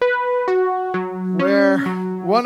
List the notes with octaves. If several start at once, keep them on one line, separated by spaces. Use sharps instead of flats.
B4
F#4
F#3
C#4
F#3